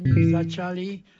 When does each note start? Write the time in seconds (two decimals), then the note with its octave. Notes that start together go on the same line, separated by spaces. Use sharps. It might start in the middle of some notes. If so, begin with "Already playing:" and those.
0.05 C3
0.11 G#2
0.17 E3